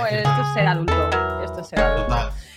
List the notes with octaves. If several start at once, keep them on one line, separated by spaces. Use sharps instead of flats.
C#3 G#4
D#3
E2 E3 A4
E3 F#3 A#4
F1 G#3 C#5 F5
G1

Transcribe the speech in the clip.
que Esto es ser adulto. Esto es ser adulto. Total.